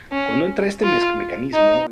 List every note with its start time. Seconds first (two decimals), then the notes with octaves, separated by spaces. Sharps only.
0.12 C#4
0.83 F4
1.53 D#4